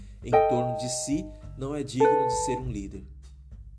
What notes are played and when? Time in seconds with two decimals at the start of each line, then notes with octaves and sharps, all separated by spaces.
0.32 A4 D#5 G5
2.00 A4 B4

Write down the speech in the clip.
em torno de si não é digno de ser um líder.